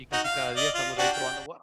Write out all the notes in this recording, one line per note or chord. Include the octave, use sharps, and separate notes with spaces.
D#4 F#4
F5
D5 D#5
F4
D4 F#4 G4
G5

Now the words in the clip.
Y casi cada día estamos ahí probando. Bueno,